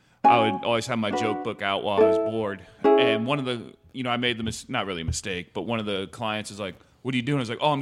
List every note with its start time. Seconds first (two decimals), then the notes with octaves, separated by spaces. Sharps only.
0.24 C#4 F#4 G#5
1.11 D4 F#4 B4
1.97 E4 A4
2.84 C#4 E4 G#4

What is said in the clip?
I would always have my joke book out while I was bored. And one of the, you know, I made the mis- not really a mistake, but one of the clients is like, "What are you doing?" I was like, "Oh, I'm